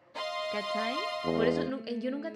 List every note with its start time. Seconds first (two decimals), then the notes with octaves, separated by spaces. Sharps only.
0.15 D#5 F5 C6
1.24 E2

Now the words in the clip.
¿Cachai? Por eso eh, yo nunca he Mm.